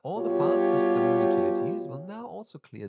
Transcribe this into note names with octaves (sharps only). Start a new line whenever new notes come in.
B2 G3 F4 G4 C#5